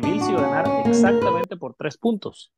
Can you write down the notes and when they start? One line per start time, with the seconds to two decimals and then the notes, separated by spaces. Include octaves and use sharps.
0.03 D4
0.21 F#4
0.38 C#4
0.65 C#4
0.85 A#3
1.06 A#4
1.22 B4